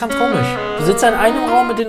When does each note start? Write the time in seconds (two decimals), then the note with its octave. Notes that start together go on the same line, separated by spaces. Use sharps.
0.10 C#4
0.32 B3
0.57 G#3
0.79 A#3
1.02 B3
1.26 D#4
1.49 F4